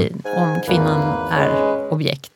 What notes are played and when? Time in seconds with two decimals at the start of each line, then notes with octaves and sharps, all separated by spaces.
0.25 G#2 G#5
0.68 G#1 E2 A#2 A#3 B4
1.36 G#3 C#4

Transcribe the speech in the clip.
i, om kvinnan är objekt.